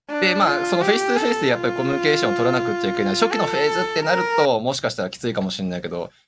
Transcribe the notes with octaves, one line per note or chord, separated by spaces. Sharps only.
D4
F4
G4
A4
F4
A4
A#4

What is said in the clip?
で、まあ、そのフェイス2フェイスでやっぱりコミュニケーションを取らなくちゃいけない。初期のフェーズってなると、もしかしたらきついかもしれないけど、